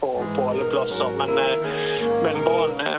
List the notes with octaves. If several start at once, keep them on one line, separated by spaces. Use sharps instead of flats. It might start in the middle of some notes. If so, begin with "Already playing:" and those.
G#2 E3 G#3
B2 G#3 D#4 A#4
G#2 F#3 C#4 F#4 A#4
D#3 A#3 E4 A#4
D#3 A#3 C#4 G#4
G#2 D#3 A#3 C#4
B2 G#3 D#4 A#4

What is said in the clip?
på, på alle plasser plasser. Men, eh, men Brann, eh,